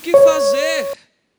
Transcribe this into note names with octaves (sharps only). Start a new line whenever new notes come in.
C#5